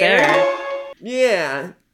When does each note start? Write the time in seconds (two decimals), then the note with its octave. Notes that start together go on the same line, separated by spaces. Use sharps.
0.18 A4
0.24 G#4
0.29 F4
0.34 C#5